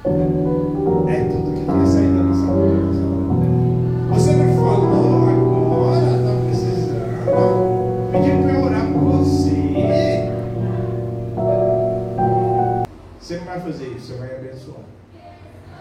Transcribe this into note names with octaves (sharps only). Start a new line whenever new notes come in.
E2 D3 F#3 C#5
B4
G4
E2 D3 F#3 A#4
F#2 E3 G3
F#2 E3 G3 C#4
E2 B2 F#3
E2 B2 F#3
A#4
G4
F#4
E4
B2 F#3 D4
E4
G4
G4
B2 F#3 B4
A#2 F#3
C#5
A#2 F#3 B4
F#2 D3 F#3 C#5
F#2 D3 F#3
A#2 F#3 D5
E5
D5
A#2 F#3
A#2 F#3 E5
D5
E5
A#2 F#3 G5
G5
F#5